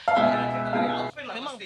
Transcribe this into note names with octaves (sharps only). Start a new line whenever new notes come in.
F5
C#2 B2 G#3 E5
C#2 B2 G#3 F5